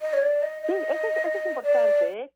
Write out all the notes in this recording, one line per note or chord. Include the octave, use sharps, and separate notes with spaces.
D#5
C#5
D5
D#5
D#5
D5